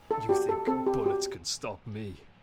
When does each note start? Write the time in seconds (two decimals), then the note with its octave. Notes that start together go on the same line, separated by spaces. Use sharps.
0.11 A4
0.29 F#4 G4
0.49 A4
0.67 C4 A4
0.86 G4
1.06 F#4 G4